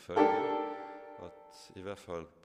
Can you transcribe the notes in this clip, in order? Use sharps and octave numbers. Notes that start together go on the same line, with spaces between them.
D4 G4 A4 A#4